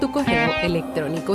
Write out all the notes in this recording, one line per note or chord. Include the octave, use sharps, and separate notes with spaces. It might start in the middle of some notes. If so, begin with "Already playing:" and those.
A#3
D#4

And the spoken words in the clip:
tu correo electrónico.